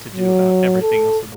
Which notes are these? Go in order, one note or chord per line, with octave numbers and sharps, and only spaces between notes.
F#3
A4